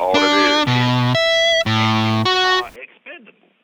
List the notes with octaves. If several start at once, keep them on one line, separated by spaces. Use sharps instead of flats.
D4
B2
E5
A2
F#4